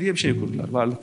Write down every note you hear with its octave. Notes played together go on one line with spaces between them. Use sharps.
A2 E3 A3 C#4 F#4